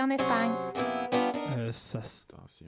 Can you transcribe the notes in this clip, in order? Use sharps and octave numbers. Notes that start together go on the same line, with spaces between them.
C3 F#3 C#4 C5 C#5
F#2 C3 A#3 B3 E4
G3 B3 C#4 D4 F4
D4 D#4 A#4